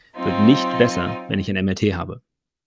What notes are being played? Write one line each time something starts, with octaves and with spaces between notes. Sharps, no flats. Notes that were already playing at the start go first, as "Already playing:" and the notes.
F#3 C4 D#4 F4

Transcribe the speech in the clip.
wird nicht besser, wenn ich ein MRT habe.